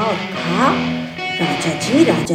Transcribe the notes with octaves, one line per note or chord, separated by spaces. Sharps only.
F#3 G3
F2 E3 B3 B4 D#5
F#4
E2 D#4 F4 A#4 D5 G#5
B2 E3 F3 A#3 C4 D#4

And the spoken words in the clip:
और कहा, राजा जी राजा